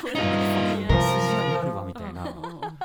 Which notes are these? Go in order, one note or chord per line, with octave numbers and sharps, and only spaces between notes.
G2 D#4 F4
C3 F3 A#4